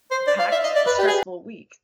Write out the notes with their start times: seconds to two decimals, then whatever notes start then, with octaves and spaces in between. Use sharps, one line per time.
0.11 C5
0.27 D5
0.39 F5
0.52 E5
0.63 D#5
0.75 D5
0.87 B4
0.99 G4
1.07 G#4